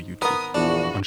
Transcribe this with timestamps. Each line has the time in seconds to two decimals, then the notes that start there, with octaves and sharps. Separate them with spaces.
0.22 B3 A#4 B4 D#6
0.55 A#1 E2 D4 F#4